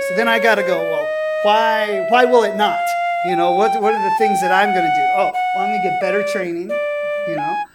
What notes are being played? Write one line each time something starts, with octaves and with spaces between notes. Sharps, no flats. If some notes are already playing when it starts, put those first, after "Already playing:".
Already playing: C#5
C5
C#5
D5
D#5
E5
F5
G5
G5
G#5
A5
G5
G#5
F#5
F#5
D5
D5
G#5